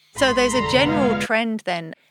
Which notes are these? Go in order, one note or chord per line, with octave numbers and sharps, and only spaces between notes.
G#1 G#2 G#4 B5 C6
F1 D3 A4 A#5
G#3 B3 F4 F5